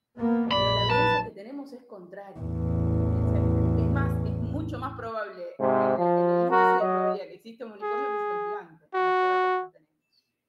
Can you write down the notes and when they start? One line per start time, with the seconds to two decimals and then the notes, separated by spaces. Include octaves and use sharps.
0.19 A#3 B3
0.51 A#1 F#2 D5 B5
0.90 B4 A5
2.40 A1 E2
5.60 G#2 C3
5.98 F3
6.50 F#3 F#4 A#4
6.81 F#3 D#5
7.82 G#4
8.94 F#4